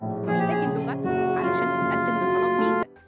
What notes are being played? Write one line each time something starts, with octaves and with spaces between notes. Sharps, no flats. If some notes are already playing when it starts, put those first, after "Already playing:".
Already playing: A#1 A2
A#1 G#4
G4
G#4
C#3
F#1 F#4
F#2 F4
F#1
F#3
A3